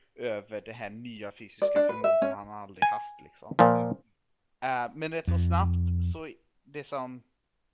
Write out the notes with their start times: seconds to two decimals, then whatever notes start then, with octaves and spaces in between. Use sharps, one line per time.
1.62 D5
1.76 D4
1.89 B4
2.04 E5
2.22 C#4
2.82 G#5
3.59 A#2 F3
5.27 F2